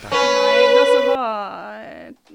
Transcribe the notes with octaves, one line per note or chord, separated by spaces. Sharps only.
C#4 B4